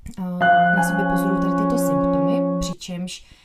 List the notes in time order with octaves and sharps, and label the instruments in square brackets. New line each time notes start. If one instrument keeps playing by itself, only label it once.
[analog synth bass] F3 [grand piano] F5 F#6
[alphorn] C#4 [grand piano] G#5